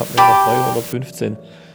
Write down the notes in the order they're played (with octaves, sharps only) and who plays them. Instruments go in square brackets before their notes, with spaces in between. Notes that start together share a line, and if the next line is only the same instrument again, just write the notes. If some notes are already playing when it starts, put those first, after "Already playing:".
[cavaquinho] G4 A5 B5 D6